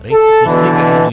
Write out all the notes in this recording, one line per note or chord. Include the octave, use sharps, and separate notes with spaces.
A4
B2 D3 E3